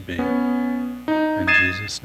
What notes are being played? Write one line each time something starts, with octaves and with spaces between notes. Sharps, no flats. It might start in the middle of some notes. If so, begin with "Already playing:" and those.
B3 C#4
D#4
D#6 G#6 A6 C7 D#7 E7